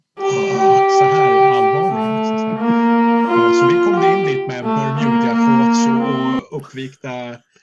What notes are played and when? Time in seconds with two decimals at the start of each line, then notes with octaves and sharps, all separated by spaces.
0.19 G4
0.54 G4
1.91 A3
2.59 A#3
3.27 F4
3.96 G4
4.64 A3
4.98 A#3
5.32 A#3
6.00 C4